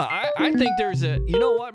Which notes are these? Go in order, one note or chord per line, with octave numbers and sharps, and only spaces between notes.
C7
D5
D#4
B3
F#5
C3
A1
A#4